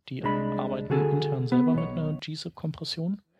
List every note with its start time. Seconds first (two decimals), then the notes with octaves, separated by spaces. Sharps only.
0.23 C2 G#3 D4 B5
0.90 D3 F#4 G#4 A4
1.52 B3
1.74 B1 C#5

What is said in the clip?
Die arbeiten intern selber mit einer GZIP-Kompression.